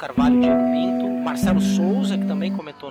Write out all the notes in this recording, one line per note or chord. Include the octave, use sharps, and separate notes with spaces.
B3
E5
G3